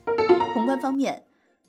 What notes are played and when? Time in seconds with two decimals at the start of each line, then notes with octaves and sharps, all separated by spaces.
0.07 A#4
0.18 A4
0.29 F4
0.40 A#5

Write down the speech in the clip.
宏观方面，